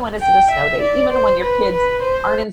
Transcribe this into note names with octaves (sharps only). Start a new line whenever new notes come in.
G5
E5
D5
C5
B4
B4
C5